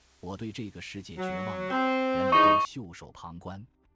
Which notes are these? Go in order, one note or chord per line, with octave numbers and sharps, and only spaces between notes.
F#3
C4
E2 D#4 C#6